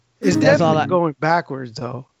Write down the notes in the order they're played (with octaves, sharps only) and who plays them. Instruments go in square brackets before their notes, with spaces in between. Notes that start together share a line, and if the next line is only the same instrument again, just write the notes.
[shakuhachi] C#4
[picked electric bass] A2 C#3 [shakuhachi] D#4
[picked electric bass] A2 C#3